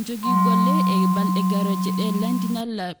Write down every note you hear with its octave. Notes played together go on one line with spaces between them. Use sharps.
F#3 C6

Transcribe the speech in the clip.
jogui golle e balɗe garoje ɗe landinal